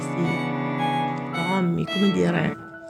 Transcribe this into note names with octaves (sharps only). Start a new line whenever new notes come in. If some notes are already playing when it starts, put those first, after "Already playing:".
Already playing: C#3 E3 B3 D4
F#5
G#5
F#5
D3 F#3 A3 E5